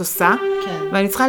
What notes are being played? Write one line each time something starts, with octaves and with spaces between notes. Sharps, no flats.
G4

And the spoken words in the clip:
עושה? כן. ואני צריכה